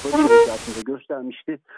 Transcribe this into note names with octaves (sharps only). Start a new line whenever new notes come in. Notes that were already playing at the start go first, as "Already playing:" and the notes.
D4
D#4
D4
A#4